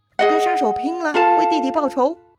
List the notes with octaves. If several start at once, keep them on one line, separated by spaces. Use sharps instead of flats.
G#4 D#5 F#5
F4 A4 F5 A5